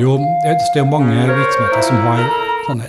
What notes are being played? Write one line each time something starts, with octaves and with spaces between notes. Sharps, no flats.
F5
C#3
A#4 C5 C#5
A#2 E4 A#5
A4 A#4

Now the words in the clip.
jo Det er jo mange virksomheter som har sånne,